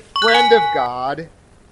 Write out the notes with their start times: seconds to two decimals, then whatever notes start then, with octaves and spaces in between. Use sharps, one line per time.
0.16 C#6
0.22 F#6
0.28 B6
0.34 G#5